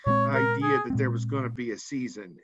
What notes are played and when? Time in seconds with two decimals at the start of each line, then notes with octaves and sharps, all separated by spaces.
0.06 A#2 G#3 C4 C#5
0.35 A#4
0.62 G#4
0.90 A#2 G#3 C4